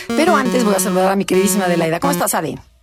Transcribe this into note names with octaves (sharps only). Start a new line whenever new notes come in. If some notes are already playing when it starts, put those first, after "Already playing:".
A#3
G#3
F#3
F#3
F3